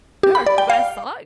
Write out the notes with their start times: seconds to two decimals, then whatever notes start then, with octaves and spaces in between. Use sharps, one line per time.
0.23 G4
0.35 B5
0.47 D5
0.58 G5
0.70 F5